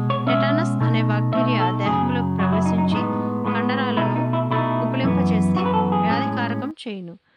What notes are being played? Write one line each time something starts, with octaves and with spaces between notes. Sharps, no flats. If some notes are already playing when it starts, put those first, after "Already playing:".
Already playing: B2 G#3
C#5
B2 G#3 C#4 E5
B2 A3 D#4
B2 A3 D#4 E5
A4
F#2 C#3 F#3 G#4
F#2 C#3 F#3 F#4
E4
D#4
D#4
A2 G#3 B3 D#4
A2 G#3 B3
B2 A3 D#4 E4
D#4
E4
B2 A3 D#4 E4
F#2 E3 B3
F#2 E3 B3 F#4
B4
A4
G#4
A2 G#3 C#4